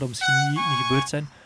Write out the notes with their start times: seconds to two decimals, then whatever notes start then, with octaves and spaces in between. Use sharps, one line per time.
0.22 F#5
0.57 G#5 C#6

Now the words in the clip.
dat misschien niet, niet gebeurd zijn.